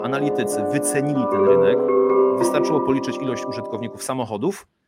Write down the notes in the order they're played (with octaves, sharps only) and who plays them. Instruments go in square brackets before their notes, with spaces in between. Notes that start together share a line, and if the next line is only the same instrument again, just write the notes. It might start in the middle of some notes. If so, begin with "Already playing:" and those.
Already playing: [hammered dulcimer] F3 G#3 B3 [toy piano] G#4
[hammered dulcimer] D3
D3
B3
G3
[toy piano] G4
G#4
[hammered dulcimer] C3 [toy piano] B4
[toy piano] G#4
[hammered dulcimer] C4
[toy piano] G4
[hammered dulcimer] G3 [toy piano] G4
[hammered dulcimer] D#3 [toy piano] F4